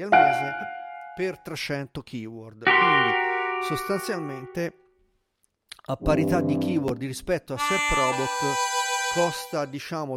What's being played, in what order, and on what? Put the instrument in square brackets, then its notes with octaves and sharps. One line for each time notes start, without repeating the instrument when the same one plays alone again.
[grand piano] F5 F#5 G#5 F#6 D7
[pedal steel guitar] F#4 G4 A#4 C6
[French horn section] G2 E3 C4
[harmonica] D4
B4 G5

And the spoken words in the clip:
al mese per 300 keyword, quindi sostanzialmente a parità di keyword rispetto a SERP Robot costa diciamo